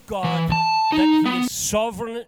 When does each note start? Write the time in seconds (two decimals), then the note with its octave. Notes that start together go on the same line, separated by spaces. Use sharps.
0.24 E3
0.52 A5
0.92 D#4
1.26 B3